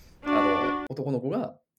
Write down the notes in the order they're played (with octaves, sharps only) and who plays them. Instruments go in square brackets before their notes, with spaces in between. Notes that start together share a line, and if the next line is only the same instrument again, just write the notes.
[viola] D4 F#4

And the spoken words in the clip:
あの男の子が